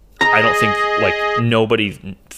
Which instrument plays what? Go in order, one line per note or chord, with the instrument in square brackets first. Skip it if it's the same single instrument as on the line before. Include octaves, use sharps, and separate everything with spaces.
[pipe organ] G#4 D#5 [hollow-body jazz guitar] A#5 [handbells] A#6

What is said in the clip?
I don't think like nobody